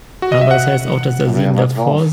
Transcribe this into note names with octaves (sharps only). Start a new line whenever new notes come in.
F#4
D#5
E5
F#5